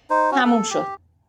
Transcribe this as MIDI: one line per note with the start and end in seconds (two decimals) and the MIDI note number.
0.10 0.30 63
0.10 0.30 72
0.31 0.41 61
0.31 0.41 66
0.45 0.70 69
0.70 0.94 67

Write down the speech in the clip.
تموم شد.